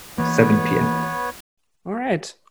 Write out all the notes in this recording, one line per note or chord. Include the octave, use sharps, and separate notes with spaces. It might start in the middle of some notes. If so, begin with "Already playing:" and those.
E3 A#3 B3 B4 C#5